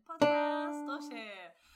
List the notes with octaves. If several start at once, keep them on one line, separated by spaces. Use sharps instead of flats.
D4